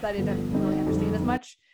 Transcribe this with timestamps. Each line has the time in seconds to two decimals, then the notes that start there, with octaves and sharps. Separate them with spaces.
0.17 G2 D3 F3 B3
0.51 D3 G3 C4 D#4
0.86 F2 D3 G3
1.20 B3 D#4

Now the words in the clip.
that I didn't really understand as much.